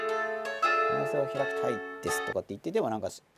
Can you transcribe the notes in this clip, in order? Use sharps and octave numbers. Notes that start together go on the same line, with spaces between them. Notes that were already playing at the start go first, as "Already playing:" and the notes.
Already playing: A3 F4 G#4
A4
C#5
A3 D4 F4 G#4 E5
C#4 F#4 A4
C#4 F#4 A4 D#5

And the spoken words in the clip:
うん可能性を開きたいですとかって言ってでもなんかし